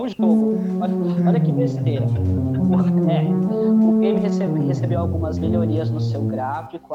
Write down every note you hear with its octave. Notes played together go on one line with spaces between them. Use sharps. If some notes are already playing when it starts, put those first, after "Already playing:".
A3
F#3
A3
F#3
F3
F3
D#3
C#3
C3
A#2
A#2
F#2
C3
F#3
F3
D#3
F#3
A3
F#3
D#3
C#3
C3
A#2
F#2
F2
F2
A2
A#2
A2